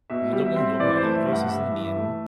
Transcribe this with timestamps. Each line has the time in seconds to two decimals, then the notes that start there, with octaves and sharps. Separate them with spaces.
0.10 B2 E5
0.33 G3
0.45 E5
0.56 C4
0.80 E3 D5
0.97 C5
1.03 A3
1.15 E5
1.26 G2
1.33 F#5
1.49 G2 E5
1.72 E3
1.85 E5
1.97 A3